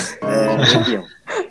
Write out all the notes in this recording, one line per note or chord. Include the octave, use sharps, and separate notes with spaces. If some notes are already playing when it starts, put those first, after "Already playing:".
C#3 G#3 D#4 C#6
B5